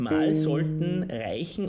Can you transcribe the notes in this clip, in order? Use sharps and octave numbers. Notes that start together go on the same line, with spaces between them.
D#3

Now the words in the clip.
Mal sollten reichen,